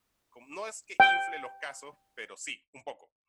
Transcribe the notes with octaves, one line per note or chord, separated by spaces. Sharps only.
G5